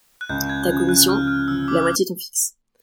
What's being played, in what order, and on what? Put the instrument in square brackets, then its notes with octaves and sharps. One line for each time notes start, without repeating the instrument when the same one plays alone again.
[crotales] F#6
[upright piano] C#2 [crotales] G6
[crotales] G#6
[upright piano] C#3 F3 [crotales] G6
[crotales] F#6
[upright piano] C#2 [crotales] F6
[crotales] F6
[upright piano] C#3 F3 [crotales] E6
[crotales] D6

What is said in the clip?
ta commission, la moitié ton fixe.